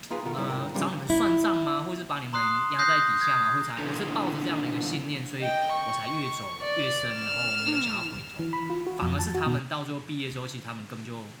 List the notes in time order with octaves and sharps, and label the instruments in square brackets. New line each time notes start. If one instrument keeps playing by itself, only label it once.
[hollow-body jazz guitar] A#3 F4 G#4 B4 F5 G#5
B2 D#3 F4 A4 A#4
G2 G3 E4 E5
G#2 A#4 G5
C#3 F3 G3 A#3 C#4 D4
[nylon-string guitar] E4
[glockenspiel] A#5 C6 D#6 F#6 C7
D#6 F#6 G6 A#6 C7
D#6 G#6
[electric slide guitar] A#2 D3 E3 D4 A4 A#5
[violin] D#5 G5
C#6
D5
F6 E7
[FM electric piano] E3
B5
F4
F#4
F2
A5
F#4
B2